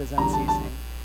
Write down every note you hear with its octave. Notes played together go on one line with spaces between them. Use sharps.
E2 D3 G3 A#5
A5
A5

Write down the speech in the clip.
is unceasing,